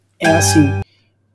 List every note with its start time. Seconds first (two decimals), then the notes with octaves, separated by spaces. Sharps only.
0.24 G2 G3 G5 G#5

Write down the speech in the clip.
é assim.